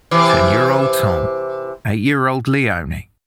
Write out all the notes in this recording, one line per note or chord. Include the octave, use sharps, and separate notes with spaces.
C3 E3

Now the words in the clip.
10 year old Tom, 8 year old Leonie,